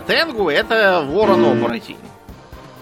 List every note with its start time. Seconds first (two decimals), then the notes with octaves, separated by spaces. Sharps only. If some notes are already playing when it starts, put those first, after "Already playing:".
Already playing: G2 E3
1.22 A#2 F3 A3 D4